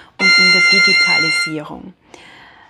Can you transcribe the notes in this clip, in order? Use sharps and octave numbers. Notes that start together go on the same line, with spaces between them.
F6 C7